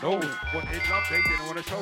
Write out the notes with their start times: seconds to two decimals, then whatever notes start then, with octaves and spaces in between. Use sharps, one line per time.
0.21 F#6
0.47 D7
0.80 C7
0.93 D6
1.13 C7